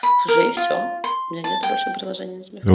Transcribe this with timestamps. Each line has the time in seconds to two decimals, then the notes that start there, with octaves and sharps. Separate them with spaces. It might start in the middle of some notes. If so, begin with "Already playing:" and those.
0.03 B5
0.28 A#4
0.57 F4
1.04 C6
1.44 A5
1.63 G5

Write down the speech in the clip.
Слушай, и все. У меня нет больше приложений на телефоне.